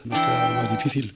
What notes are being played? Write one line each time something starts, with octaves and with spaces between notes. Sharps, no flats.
E3 D4 G5